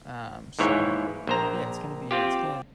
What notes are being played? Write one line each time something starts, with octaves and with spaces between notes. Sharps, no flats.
D#2 G#2 E3 C#5
A#1 C5 A#5
C4 F4 G4